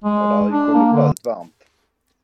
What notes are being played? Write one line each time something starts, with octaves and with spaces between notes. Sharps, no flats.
G#3
D4
A#3
D3